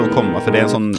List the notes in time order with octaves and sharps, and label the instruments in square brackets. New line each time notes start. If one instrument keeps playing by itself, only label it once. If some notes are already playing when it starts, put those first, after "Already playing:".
Already playing: [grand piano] A2 G#3 B3 E4 A4 [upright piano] D#3
[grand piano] B2 G#3 D#4